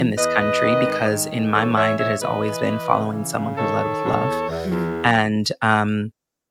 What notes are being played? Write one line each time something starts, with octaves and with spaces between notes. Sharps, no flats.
E2 B4 D#5
E2
D#3
G#2
D#3
G#2
E3 A4 C#5
E3 C#5 E5
G#2 C#5 E5
E3 B4 D#5
E3
E3
C#3
E3
C#3
D#3 A4 C#5
D#3
G#2
E2
E2
E2